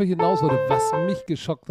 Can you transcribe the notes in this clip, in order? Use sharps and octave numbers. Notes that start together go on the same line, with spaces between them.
A4
C5
A4
C5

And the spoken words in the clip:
ich hinaus wollte, was mich geschockt